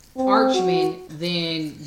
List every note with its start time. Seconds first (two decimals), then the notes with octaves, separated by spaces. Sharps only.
0.17 C4
0.55 F#4